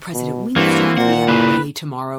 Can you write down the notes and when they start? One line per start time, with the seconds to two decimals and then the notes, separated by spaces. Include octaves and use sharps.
0.13 B2
0.56 G2 E3 A#3 C4 F#4
0.98 A#2 F#5
1.28 A#3 E4 B4